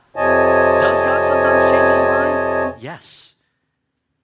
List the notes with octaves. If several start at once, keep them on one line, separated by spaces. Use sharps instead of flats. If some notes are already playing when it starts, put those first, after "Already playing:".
F2 C3 C#5 D#5 G#5 A5